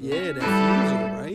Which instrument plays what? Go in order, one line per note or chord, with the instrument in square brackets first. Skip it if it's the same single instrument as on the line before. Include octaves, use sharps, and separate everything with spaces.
[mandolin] C#4
[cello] G3 A4 [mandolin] E4 B4 A5